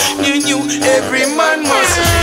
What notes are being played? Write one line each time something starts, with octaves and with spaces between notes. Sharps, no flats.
G2
C3
F#5
A2